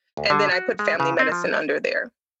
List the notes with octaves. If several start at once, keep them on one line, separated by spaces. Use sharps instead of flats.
D2
D3
F#4
G#3
C#3
C4
F3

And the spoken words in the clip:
And then I put family medicine under there.